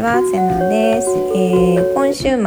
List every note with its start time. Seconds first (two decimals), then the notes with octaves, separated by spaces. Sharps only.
0.14 F#4
0.38 F#5
0.61 C#5
0.84 C#5
1.07 F#4
1.31 A4
1.53 F#4
1.76 C#5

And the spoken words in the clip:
ちは、セナです、えー、今週